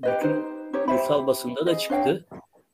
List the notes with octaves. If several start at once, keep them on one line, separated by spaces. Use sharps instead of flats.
G4 B4 D#5
D#4 C5
D#4 G4 C#5
G4 C5 E5 B5
G#4 D#5
D4 C#5 F5 G5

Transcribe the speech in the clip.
Bütün ulusal basında da çıktı.